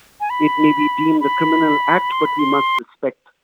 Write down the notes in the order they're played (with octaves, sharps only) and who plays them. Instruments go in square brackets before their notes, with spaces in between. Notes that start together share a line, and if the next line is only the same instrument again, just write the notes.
[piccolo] G#5
B5
B5
C6
B5
C6